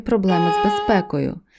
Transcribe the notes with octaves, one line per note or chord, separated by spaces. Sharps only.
G#4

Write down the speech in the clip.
проблеми з безпекою,